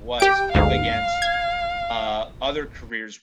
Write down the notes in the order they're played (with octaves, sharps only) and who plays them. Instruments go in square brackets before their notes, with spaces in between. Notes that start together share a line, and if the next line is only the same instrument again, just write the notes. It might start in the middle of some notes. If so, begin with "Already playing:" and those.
[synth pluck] G4 D7 [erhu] G5
[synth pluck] G1 D2 G#2 [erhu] F5
[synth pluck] G#6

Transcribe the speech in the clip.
was up against uh, other careers,